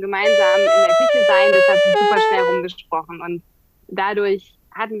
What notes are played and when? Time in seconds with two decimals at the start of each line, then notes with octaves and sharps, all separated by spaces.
0.24 D5
0.67 E5
0.88 E5
1.10 D5
1.31 C#5
1.52 C#5
1.73 D5
1.94 G#4
2.16 A4
2.37 B4